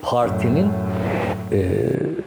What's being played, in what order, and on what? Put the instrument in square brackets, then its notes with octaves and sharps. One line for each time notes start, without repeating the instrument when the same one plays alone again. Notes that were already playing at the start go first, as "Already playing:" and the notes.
[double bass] F#2 A2